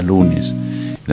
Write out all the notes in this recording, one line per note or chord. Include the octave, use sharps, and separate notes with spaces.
B2 F#3 B3 D4 D#5